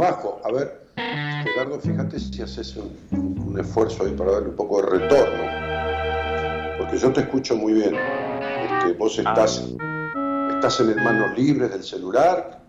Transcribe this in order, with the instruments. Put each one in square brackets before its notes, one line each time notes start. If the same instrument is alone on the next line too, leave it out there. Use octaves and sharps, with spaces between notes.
[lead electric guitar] B3 A#4
D3
B4
[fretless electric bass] G#2 E3 G#3
C2
F2 G3 C#4 D4
A#1 G2
C#2
[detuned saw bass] D#2 [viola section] A#4 E5 G5
[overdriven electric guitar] F2 B2 [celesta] C5 C6 A6
[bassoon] C#3
[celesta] C#5 D#5
[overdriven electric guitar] A#3 B3
[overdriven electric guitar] B2 [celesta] G5
[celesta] D#4 A#6 [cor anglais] G4
[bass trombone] B1
[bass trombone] D#3 [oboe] A#4
[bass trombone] C#4 [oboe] E5
[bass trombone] C3 [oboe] G#5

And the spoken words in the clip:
bajo? A ver, Gerardo, fíjate si haces un, un esfuerzo ahí para darle un poco de retorno. Porque yo te escucho muy bien. Este, vos Ah. estás, estás en el manos libres del celular.